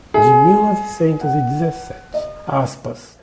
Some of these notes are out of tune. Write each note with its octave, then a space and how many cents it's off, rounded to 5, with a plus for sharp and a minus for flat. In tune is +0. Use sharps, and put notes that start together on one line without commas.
G#4 +25
F#5 +15
D#5 -35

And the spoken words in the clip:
de 1917. Aspas.